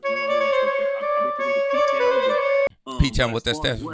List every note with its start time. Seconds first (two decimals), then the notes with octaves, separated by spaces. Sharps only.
0.04 C#5
0.15 C#5
0.28 D5
0.41 C#5
0.52 C5
0.65 C#5
1.02 D5
1.39 C#5
1.70 C#5
1.74 D5
1.87 C#5
2.00 B4
2.11 C5
2.21 C5
2.29 D5
2.39 C#5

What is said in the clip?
You know, I mean, that's the I, I represent the P town, but um, P-Town, what that stands for?